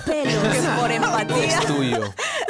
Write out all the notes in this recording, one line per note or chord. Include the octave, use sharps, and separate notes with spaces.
C3 D#3 A3 D#5
D#3 A3
G5
C3 D#3 A3 F#5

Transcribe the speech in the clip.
pelos. que por empatía Es tuyo.